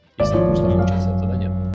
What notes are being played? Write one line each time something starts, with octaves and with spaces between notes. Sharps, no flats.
G#1 D5
F3 C#5
G#1
F#2
F5